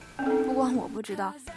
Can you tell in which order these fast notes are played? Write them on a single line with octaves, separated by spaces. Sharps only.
C#4 C4 A4 D#4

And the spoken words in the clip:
不光我不知道，